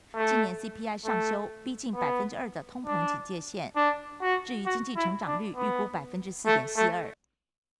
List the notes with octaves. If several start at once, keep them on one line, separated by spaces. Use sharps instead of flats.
A3
A3
B3
D4
D4
F#4
F#4
E4
D4
B3
A3
A3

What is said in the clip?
今年 CPI 上修，逼近百分之二的通膨警戒线。至于经济成长率预估百分之四点四二，